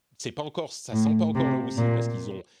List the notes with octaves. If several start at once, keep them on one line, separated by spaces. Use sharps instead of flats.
A2
C3
A#2